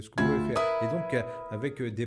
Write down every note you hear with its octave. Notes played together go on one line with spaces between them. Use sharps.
D2 E4 F4 G#6
E4 A#4 B4 D#6